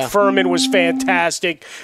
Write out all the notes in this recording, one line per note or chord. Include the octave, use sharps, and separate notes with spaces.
C4